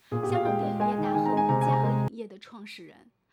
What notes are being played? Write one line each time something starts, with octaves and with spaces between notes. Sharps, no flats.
A#2 G#4
G4
A#2
F5
G#3 G5
G#3
G#3 G#5
G#5
D#3
G5
D#3 G#5
A#5
G#3 G#5
C3 A#5
G#5
C3
A#5
G#3